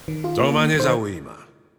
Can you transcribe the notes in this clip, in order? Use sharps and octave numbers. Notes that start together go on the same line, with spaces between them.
D#3
F4
A#3
D#3
D#3
C5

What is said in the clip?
To ma nezaujíma.